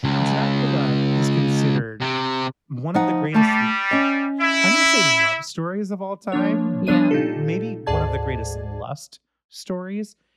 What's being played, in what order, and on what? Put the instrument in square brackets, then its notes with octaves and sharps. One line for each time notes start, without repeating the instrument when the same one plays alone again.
[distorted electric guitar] C#2
C3
[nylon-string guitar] F3 D#4 F#5
[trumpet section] G3 [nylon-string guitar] A3 A5
[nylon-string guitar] C#4 D#5
[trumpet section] E4
[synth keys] F3 A#3 D4 C#5
F3 G3 B3 D4 C#5 D#7
A#2 D#4 F4 G4 A4
D2 G#2 G#4 D5 A5 G#6